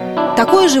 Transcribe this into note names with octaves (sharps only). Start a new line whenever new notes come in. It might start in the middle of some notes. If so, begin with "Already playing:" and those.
Already playing: B2 F#3
D4 E4
D4 E4